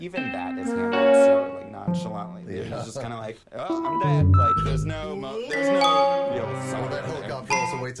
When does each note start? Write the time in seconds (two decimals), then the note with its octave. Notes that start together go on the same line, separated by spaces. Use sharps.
0.17 C4
0.63 A#3
0.93 C#4 F#4 F#5
1.88 F3
3.70 E4
3.85 B5
4.04 D3
4.21 F#2
4.34 E6
4.57 G#1
5.51 F3 C#4 A6 B6
5.81 G#5 D#6
6.27 G#2 C3 G3
7.50 F3 A5 B5 C7